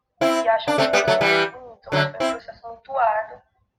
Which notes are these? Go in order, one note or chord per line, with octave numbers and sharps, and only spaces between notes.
C4 E4
D4
A3 C4
G3 B3
F#3 A3
E3 G3
D3 F#3
C4 E4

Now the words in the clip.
e acham, tipo, tudo muito bonito. Mas foi um processo muito árduo,